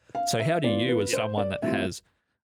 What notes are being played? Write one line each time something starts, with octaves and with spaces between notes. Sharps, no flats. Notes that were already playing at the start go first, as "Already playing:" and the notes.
F5
E5
E3 B3 F4 D5
B4
C5
D5
A2 E3 G3 C4 F4 E5